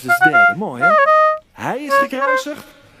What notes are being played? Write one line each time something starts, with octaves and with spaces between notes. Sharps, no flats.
F5
F#5
F5
F5
D#5
C#5
D#5
C#5
C#5
C5